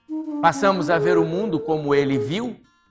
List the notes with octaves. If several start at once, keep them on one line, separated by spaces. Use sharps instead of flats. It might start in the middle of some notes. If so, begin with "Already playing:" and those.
D#4
D#4
D4
C#4
D4
A4
G#4
A#4
A4
A#4
A4
G#4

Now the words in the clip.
Passamos a ver o mundo como ele viu,